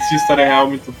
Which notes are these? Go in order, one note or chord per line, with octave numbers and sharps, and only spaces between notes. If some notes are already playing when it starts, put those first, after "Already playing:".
Already playing: G#5
F5
G#5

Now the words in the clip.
De história real é muito bom.